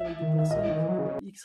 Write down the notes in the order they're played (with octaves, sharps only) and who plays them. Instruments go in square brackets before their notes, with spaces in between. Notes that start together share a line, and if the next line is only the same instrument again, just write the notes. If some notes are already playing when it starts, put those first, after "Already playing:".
Already playing: [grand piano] E5
[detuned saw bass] D#3
[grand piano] E5
[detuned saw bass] A#2 [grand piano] D#5
[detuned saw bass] A2
D#3
E3
F#3
C#3